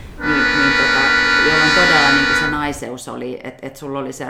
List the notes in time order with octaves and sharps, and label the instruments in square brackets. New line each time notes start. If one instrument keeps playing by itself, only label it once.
[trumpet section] B3 C#4 D4 A#4 B4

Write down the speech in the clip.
niin, niin tota, jolloin todella niin kuin se naiseus oli, että et sulla oli se